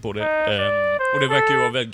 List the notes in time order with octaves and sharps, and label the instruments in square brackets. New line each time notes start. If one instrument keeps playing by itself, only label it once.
[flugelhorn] D#4
D5
C5
A4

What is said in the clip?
på det. Ehm, Och det verkar ju vara väldigt,